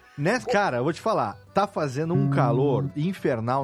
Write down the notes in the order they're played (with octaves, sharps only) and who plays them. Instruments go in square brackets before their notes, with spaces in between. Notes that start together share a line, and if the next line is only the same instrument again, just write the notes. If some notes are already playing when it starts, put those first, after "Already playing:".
[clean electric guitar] C#3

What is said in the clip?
Né, cara, eu vou te falar, tá fazendo um calor infernal